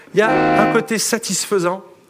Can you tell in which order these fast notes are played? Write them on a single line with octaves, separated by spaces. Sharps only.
F4 D#3 C4 A#3 F#4